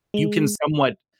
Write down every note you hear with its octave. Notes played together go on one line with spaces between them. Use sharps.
G#3